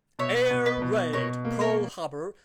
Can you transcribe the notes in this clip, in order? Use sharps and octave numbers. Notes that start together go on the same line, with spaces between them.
B2 C#5 E5
B2
B4 D#5
B2
B2 A#4 C#5
A#3
A#4 C#5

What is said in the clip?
：“Air raid Pearl Harbor.